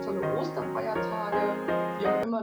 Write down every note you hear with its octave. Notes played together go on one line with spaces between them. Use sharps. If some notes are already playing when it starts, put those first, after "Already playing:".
Already playing: D#3 F#3 C#4 A#4
D#3 C5 D#5
F#3 C#4
F3 A#4 C#5
G#3 C4 D#4 G#4 C5
F3 C5 D#5
G#3 C4 D#4 D#5 F#5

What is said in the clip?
tolle Osterfeiertage, wie auch immer